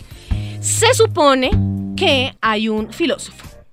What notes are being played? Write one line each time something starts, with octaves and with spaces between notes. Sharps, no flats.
G#2
G2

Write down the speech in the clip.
Se supone que hay un filósofo